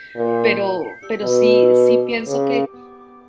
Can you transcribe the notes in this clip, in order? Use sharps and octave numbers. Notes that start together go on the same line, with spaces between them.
A#2
B2
C#3